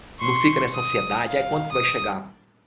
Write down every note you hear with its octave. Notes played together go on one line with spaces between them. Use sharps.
C6 C#6
D#6
F5
D#6